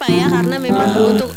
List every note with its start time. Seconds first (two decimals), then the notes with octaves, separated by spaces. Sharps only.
0.08 F3
0.25 F3
0.69 G3
0.78 G#3
0.95 A3
1.04 G#3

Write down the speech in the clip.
Pak ya, karena memang ya. untuk